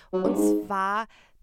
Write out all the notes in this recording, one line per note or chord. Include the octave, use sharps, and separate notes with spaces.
F#3
G2
G#2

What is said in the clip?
und zwar